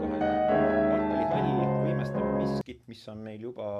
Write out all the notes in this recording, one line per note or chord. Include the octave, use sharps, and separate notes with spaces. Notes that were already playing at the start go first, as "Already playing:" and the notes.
Already playing: D#2 D#3 G#3
D#5 F#5
D#2 D#3 G#3 C#5 E5
C#5 E5
A5
E5 G#5
C#2 C#3 F#3 F#5 A5
C5 D#5
C#5
C#2 C#3 F#3 C5 D#5
C#5